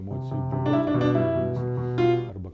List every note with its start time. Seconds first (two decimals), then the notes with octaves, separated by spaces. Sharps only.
0.11 C3
0.31 C3
0.52 C3
0.66 D4
0.73 G3 E4
0.87 D4
0.94 B2
1.01 D4
1.15 G3 E4
1.35 B2
1.56 B2
1.77 B2
1.98 G3 F4